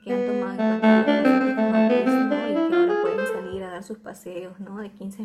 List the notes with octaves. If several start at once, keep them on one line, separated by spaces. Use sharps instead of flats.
B3
A3
A3
D4
C4
C4
A3
A3
B3
C4
D4
E4
F4
G#4
A4
C5
A4